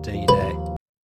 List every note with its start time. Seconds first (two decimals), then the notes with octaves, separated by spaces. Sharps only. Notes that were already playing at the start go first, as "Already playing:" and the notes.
Already playing: D#2
0.14 F3
0.28 B4
0.42 D#2